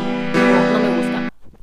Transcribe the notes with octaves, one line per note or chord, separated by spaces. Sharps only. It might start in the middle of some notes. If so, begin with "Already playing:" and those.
Already playing: E3 G3 B3
E3 G3 B3